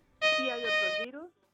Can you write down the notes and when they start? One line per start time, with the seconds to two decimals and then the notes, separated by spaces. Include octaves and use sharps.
0.22 D#5
0.66 D#5